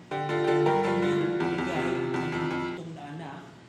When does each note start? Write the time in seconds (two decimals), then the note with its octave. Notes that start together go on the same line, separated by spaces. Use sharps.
0.11 D3 G4
0.29 D3 F4 A4
0.44 G4
0.47 D3 F4 A4
0.66 G2 G4 A#4
0.84 G2 F4 A4
1.02 D3 F4
1.21 E3
1.40 E2
1.58 E2
1.76 C3 F4
1.95 C3
2.14 E2
2.32 F2
2.51 F2